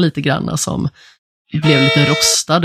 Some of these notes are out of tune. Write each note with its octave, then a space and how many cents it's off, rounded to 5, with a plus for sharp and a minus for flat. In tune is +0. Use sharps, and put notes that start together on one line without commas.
A#4 -35 E5 -15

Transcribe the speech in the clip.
lite grann som blev lite rostad